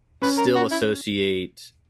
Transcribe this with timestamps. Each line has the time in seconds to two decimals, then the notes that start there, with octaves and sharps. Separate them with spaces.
0.22 C#4 B4
0.38 A#4
0.56 F#4
0.72 E4